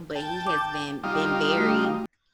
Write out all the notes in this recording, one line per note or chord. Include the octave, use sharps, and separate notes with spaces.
G5 A5
D6 G6
G3 D#4 F4
A3 F#4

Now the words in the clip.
but he has been been very